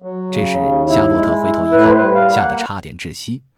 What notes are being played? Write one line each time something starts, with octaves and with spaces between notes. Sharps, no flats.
F#3
C#3
D#2
E4
G#3
E4
A2 B4
C5
B4
G3
F5
A#3
F#5